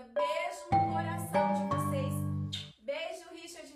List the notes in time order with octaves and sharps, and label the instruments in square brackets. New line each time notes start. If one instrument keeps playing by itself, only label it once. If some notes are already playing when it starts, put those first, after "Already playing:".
[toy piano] D5 B5
[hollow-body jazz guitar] G#2 E3 [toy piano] G5
[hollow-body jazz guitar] G3 [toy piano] D5 G#5 A#5
[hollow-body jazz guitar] G2 D3 [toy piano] C#6